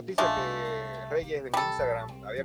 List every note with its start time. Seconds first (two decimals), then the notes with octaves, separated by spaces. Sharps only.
0.18 G#3 A3 D4 F4
1.54 G3 A4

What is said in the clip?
noticia que Reyes en Instagram había